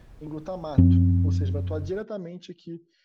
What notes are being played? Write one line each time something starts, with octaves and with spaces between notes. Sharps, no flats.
F#2 F3 C4